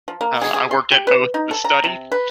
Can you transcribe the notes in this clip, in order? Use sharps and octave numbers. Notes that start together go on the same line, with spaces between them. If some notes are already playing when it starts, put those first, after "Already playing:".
F3
A#3
G#4
G#4
C6
G4
B4
D#4
A4
A#5
C3
B4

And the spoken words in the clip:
Uh, I worked at both the study,